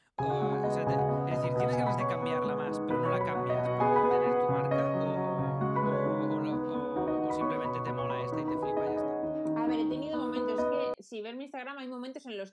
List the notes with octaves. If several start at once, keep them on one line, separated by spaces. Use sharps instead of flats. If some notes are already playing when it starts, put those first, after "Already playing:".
C#3 G#4 G#5
F#4 F#5
G#3 F#4 F#5
G#4 G#5
B3 D#5
C#3 G#4 G#5
F#4 F#5
B3 D#5
D#5
B2 D#5
B4 B5
B2 F#5
B2 G#5
B5
B3 C#5 C#6
B3
G#3
D#3
B2 B4 B5
C#5 C#6
F#3
B4 B5
B2 F#4 F#5
D#5
B2
F#4 F#5
B3 G#4 G#5
B4 B5
B3
F#4 F#5
B3
C#3
C#4 D#5
F#3
F#3
C#3
G#3 F#4 F#5
B4 B5
G#3
C#5
D#3
D#3
B3
B3
D#3 F#4 F#5
D#5
D#3
B4 B5
B3 C#5 C#6
B2 B4 B5
B2 B4 B5
C#5 C#6
B2 B4 B5
C#5 C#6
D#3
B4 B5
D#3
G#4 G#5
D#3 D#5
F#5
C#4 D#5
D#3
D#3
D#3
D#3
B3
B3
B3 D#5